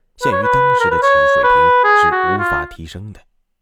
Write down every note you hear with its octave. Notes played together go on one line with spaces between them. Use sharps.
B4
C#5
B4
A#4
B4
C#5
B4
G#4
F#4
F4